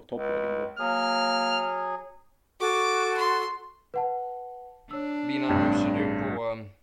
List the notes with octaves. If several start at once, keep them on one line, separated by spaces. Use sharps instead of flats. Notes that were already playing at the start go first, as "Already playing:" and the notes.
C#2
F#3 A#3 G#4 F6
F#4 A4 C#6 D6
C6
B4 F#5 A5
D4 C#5 E6
A1 G2 C3 D5 G5
G#4 A6 C7